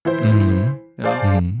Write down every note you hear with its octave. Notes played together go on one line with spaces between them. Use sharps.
E3 E4 C5
G#4 C5 D5 F5 A5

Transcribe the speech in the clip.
Ne? Mhm. So, ja. Mhm.